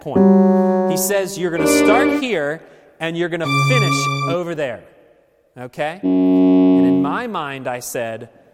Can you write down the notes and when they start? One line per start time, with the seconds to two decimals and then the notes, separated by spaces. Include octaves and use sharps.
0.16 F#3 G3
1.58 D#2 D4
3.45 C#3 D6
6.04 F#2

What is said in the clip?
point. He says, You're going to start here and you're going to finish over there. Okay? And in my mind, I said,